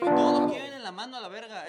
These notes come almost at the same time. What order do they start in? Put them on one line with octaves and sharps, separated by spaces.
F4 D4 B3